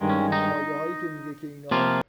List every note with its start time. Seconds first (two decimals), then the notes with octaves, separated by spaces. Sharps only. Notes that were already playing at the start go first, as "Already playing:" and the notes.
Already playing: G2 D#3 G#3
0.09 C#4
0.32 D#4
1.71 C3 F3 A#3 F4